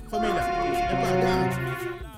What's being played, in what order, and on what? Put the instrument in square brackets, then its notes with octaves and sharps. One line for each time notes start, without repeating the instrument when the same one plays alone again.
[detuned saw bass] D1 [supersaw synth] F4 F#4 [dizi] F5
[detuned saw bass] C3 [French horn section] F#3